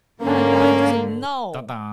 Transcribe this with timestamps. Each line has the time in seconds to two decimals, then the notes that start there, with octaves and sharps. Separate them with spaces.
0.21 G#2 D3 A#3 C#4